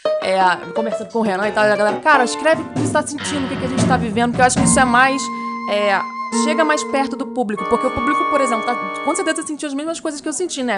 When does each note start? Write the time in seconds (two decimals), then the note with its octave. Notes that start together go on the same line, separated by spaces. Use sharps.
0.05 D#5
0.22 F#4
0.41 F4
0.63 A#4
0.76 D5
0.92 E5
1.26 F#3
1.42 E2 F3 F#3 A3
1.59 C#2 G2 C3
1.75 D5
1.88 B2 B3 C#4 D#4 F#4 G4
2.14 D4 A4 F5 A5 C6
3.20 G2 F#3
4.59 A#3 C6
6.32 A#3 A4 A#4
7.58 D#3 G#3 D4 G#4 D5 C#6